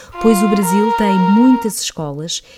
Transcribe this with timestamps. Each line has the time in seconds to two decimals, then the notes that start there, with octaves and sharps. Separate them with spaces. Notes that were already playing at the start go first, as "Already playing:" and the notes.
0.16 F4
0.66 A#4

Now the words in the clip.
pois o Brasil tem muitas escolas